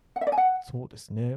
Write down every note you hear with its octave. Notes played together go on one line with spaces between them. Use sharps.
F#5
E5
D5
G#5
F#5